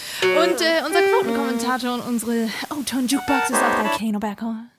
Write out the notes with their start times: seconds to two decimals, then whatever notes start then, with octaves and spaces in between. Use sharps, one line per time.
0.22 F#3
0.91 G4
1.25 A#3
3.13 F#5
3.28 A#4 F#5 A5
3.52 A3 B3 D#4 G4 C5 C#5
3.84 D4 E4 C#5 A5 B5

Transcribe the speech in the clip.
Und äh, unser Quotenkommentator und unsere O-Ton-Jukebox ist auch da, Kano Bergholz.